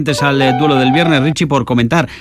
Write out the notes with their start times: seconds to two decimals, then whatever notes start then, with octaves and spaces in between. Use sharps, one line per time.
0.08 D5
0.18 B4
0.33 A4
0.41 G5
0.47 F#5
0.62 G5
0.76 F#5
0.85 G5
0.94 F#5
1.04 E5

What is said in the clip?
al eh, duelo del viernes, Richie, por comentar.